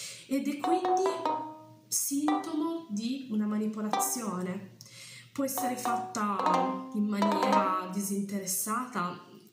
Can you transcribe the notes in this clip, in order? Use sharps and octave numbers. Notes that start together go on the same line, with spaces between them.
F#4
F#4
E4
D#4
G4
G4
F#4
F#4
C4
D#4
C4
E4
D#4
C4
D#4